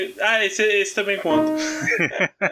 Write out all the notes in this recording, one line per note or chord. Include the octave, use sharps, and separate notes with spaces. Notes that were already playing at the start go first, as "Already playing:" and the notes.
D#4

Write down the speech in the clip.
ah esse, esse também conta.